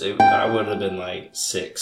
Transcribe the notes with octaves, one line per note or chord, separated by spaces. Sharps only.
G5